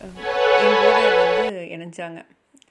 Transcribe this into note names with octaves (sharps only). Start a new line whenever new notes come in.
A4 B4 C#5 F#5 G#5